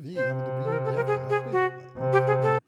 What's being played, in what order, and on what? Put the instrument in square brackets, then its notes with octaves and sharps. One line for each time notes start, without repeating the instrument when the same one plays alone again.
[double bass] C3 [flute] C5
[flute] A4
A#4
A4
A#4
G#4
G#4
F#4
[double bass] C3
[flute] G4
G#4
A4